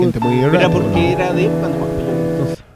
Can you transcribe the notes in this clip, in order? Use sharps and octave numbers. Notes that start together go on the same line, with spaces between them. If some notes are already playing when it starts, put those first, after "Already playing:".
C#3 A5
E3 B3 D4
C#3 G#5
E3 B3 D4
C#3
E3 B3 D4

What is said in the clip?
gente muy Pero ignorante, era porque ¿o no? era de época nomás, pues yo entonces.